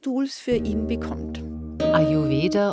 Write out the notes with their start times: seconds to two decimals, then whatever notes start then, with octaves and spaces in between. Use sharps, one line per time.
0.52 D#2
1.80 D#4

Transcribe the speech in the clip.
Tools für ihn bekommt. Ayurveda